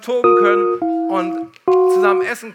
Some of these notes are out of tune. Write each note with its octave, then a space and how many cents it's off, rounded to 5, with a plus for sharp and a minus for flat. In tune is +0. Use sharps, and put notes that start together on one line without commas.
F4 +40 A#4 +0 D#6 +0
E4 -10 F5 +0
F#4 +0 F5 +15 C6 +0